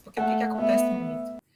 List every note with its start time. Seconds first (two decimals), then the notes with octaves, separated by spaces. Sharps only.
0.17 A3 F#5
0.58 B3 E5